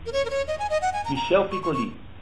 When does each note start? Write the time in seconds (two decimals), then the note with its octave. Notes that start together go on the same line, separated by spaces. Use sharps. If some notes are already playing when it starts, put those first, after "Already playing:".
0.06 A#4
0.13 C#5
0.25 A#4
0.30 C#5
0.47 D#5
0.59 G#5
0.70 D#5
0.82 F#5
0.93 G#5
1.05 A#5
1.16 A#5
1.51 C#6
1.63 C#6
1.74 C#6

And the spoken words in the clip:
Michel Piccoli.